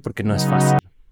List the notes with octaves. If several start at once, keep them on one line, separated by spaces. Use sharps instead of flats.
C#3 F#3 B3 D#4